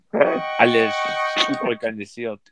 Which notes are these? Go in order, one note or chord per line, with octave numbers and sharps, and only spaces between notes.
D#5 F#5 G5 C#6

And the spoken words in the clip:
Alles gut organisiert.